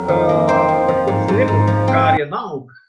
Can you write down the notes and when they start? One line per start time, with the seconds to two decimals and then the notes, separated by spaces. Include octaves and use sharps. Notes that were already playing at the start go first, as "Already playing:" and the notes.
Already playing: F2 F#3 A#3 A#4
0.08 D#3
0.29 A#3
0.48 C4 C5
0.68 F3
0.88 F3
1.08 G#2
1.28 G#2
1.48 G#2
1.67 F3
1.88 C4